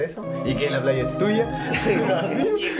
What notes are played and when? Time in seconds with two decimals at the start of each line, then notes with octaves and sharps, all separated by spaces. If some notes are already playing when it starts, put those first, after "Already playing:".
0.23 C3 E3 C#5
0.40 D5
0.57 D#5
0.91 C3 D#3 D#5
1.25 G#5
1.59 C3 D#3 F#5
1.76 G#5
1.93 G#5
2.01 D5
2.10 D#5
2.27 E3 F5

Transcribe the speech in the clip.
eso, y que la playa es tuya. Así.